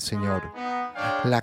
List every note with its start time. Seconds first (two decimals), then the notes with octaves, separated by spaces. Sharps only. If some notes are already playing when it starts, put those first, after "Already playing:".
0.12 G#3
0.54 B3 D#4
0.95 G#3 D4 C#5 F5 G5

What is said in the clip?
Señor. La